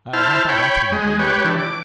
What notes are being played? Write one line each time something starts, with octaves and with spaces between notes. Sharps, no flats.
E4 C5 A5 F6
C#5 G5 B5
G#3
G4 B4 C#5
E3 D4
D6